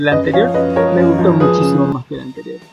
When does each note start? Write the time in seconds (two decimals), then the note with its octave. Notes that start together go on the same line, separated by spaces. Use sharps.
0.12 F#2 B4 D#5
0.33 F3 C#5 F5
0.54 F#2 B4 D#5
0.76 F3 A#4 C#5
0.97 F#2
1.19 F3
1.40 F3 G#4 B4
1.61 C#3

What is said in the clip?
la, anterior. Me gustó muchísimo más que la anterior.